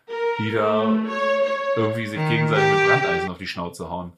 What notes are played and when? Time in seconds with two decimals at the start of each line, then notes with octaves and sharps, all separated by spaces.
0.11 A#4
0.59 A3
1.07 C#5
1.43 C#5
2.15 D#3
2.55 G4